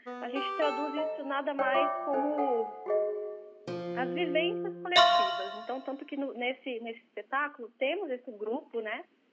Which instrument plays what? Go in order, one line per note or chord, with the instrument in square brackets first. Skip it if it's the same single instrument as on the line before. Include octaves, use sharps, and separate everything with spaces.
[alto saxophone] B3
G4
A4
[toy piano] D#5 A#5
D#4 C#5 D5 G5 E6
F4 E5 G5 D6
D#4 A4 C5 G#5
A4 F#5 G#5
F#4 G#4 D#5
[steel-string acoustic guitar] F3
[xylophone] E5 F5 C6 C#6 F6